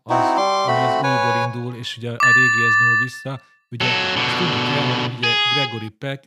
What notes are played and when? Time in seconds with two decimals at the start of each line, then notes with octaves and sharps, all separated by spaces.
0.10 C4 D#4 E4 F#4
0.37 G3 C6 D6
0.68 A3 C4 F#4 B5
1.03 B4 C#5 G#5
2.20 D6 A6
3.81 F#3 A4
4.16 B2 D3
5.23 G#4